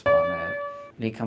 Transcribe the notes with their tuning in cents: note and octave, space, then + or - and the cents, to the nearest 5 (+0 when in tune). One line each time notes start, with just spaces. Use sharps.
D5 -40